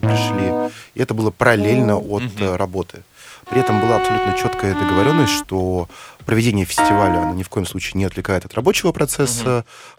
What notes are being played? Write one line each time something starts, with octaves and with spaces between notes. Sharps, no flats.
A2 B3 D#4
G#3
F#4
D4
D#4 F5 A#5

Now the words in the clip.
пришли, и это было параллельно от mm-hmm. работы. При этом была абсолютно четкая договоренность, что проведение фестиваля, оно ни в коем случае не отвлекает от рабочего процесса, mm-hmm.